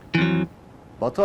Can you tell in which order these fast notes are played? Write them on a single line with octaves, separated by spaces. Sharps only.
E3 F2 F#3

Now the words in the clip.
Batı